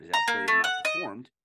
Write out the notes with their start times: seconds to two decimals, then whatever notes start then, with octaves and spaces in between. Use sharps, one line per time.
0.13 A#5
0.28 A#3
0.48 A3
0.64 F#5
0.85 D#5